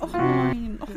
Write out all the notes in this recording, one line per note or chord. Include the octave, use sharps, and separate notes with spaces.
F4
C3 F#4